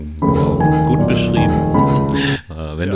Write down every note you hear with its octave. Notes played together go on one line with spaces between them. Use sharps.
F1 D#2 C#3 B5
D#2 D#3 G#5
B1 A#2
F1 D#2 D#3 G#5
C#2 C#3 B5
C#3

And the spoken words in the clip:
Wow, gut beschrieben. Äh, Wenn Ja.